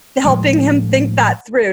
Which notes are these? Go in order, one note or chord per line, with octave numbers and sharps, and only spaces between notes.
A2 F3 G#3 A3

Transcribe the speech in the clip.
helping him think that through.